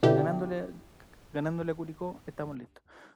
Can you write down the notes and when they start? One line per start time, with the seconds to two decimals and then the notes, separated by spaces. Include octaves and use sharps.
0.03 B2 D3 D4 E4 G4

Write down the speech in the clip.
Si ganándole, ganándole a Curicó, estamos listos.